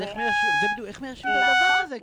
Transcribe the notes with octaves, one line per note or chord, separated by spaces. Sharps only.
G#5
F#5